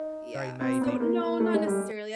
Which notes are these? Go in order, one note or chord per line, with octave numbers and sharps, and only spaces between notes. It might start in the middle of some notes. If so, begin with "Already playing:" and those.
Already playing: D#4
C4
B3
A#3
A#3
A3
G#3
G3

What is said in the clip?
yeah Very maybe so no not necessarily.